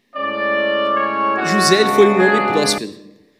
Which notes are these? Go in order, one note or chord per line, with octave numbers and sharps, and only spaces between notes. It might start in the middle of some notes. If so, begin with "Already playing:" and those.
A2 G#3 C#4 D5
C#5
F#4
C#3 G#3 B3 D4 F#4
G#4